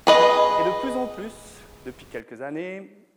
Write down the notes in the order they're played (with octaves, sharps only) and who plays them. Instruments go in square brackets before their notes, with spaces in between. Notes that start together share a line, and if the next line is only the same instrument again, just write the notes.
[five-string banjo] G#4 B4 D#5